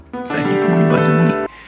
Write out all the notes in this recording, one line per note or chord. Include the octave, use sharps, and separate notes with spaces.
B3
D3 D4
G3 G4
A3 A4
B4
A3 A4
A3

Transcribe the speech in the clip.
何も言わずに